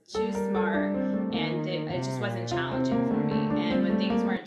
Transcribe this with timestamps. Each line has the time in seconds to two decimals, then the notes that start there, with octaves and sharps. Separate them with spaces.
0.15 G3 A4
0.35 A#4
0.54 A4
0.74 D4
0.94 C4
1.13 A3
1.33 D#3 A#3
1.93 C3
2.22 A#2
2.51 C3 F4
2.71 C4
2.91 A#3
3.11 D3 A3
3.31 A3
3.50 D4
3.70 G3 C4
3.90 A3
4.10 A#3